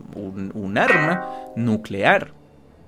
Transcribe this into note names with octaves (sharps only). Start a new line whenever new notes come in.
C4 D#4 F#4 G4 D#5